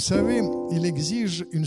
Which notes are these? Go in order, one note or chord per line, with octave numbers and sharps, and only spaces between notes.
C4 D4 F4 B4